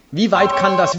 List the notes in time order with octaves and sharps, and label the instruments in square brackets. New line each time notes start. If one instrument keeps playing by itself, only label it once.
[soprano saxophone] C#5 [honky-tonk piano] G5 C6 E6
[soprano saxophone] C#5